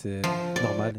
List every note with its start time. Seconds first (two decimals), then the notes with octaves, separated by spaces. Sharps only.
0.24 F3
0.56 D5